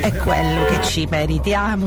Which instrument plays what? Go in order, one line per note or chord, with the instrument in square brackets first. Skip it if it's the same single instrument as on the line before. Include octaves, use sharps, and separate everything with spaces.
[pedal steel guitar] F#5 B5
[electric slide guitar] A4 C5
G3 G#3 F#4